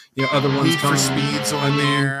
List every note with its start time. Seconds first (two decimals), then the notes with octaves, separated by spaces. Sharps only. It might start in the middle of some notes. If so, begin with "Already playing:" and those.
0.20 C5
0.32 G#2
0.48 C2
0.65 G4
0.82 G2
1.02 E2
1.17 A3
1.33 G#2
1.54 A4
1.70 A3
1.84 C6